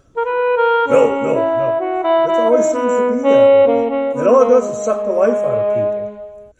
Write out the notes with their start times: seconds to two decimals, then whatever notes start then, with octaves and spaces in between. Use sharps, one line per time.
0.17 A#4
0.25 B4
0.57 A#4
0.87 C#4
1.34 E4
1.80 F#4
2.04 E4
2.27 E4
2.50 D#4
2.73 B3
3.21 C#4
3.67 A#3
3.90 C#4
4.14 B3
4.37 A#3
4.60 G#3